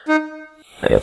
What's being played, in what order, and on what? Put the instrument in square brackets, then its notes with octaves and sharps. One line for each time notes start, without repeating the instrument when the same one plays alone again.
[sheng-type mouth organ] D#4